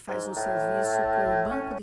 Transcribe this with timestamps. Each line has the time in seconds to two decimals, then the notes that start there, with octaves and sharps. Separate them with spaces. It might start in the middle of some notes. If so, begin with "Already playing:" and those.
0.08 G#2
0.36 A2
1.51 C#4